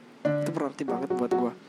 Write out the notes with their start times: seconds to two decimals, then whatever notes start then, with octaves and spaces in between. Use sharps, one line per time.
0.25 D3 D4
0.88 F#3 F#4
1.10 F#3 F#4
1.31 F#3 F#4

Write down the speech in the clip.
itu berarti banget buat gue